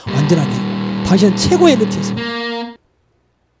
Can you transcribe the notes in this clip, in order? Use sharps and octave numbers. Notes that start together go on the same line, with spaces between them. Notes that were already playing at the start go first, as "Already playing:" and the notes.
A#2 G3
A#3